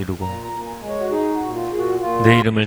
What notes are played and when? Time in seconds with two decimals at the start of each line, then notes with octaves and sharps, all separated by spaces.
0.21 A#2 A#5
0.44 A#5
0.52 A#2
0.66 G#5
0.81 G#3
0.88 C#5
1.00 F#4
1.11 D#4 G#4
1.34 F#4
1.41 A#2
1.55 F4
1.71 A#2 G#4
1.78 F#4
2.00 A#2 F4